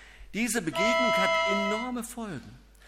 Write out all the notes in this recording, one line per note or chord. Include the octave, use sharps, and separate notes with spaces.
E5 B5 C7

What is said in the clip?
Diese Begegnung hat enorme Folgen.